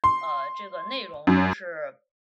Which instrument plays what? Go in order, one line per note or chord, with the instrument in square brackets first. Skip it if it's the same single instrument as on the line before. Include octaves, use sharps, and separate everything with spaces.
[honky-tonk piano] C6
F#2